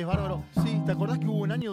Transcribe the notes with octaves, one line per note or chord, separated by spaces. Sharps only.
D2 D3 G3
D#3 E3 F#3 C4